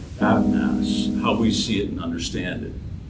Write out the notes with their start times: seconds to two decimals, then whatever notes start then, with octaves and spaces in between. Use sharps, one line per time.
0.21 G3 G#3 B3 D#4